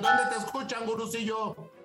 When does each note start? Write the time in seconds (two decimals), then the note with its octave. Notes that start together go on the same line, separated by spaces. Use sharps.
0.04 G5 G#5 E6 F#6 A6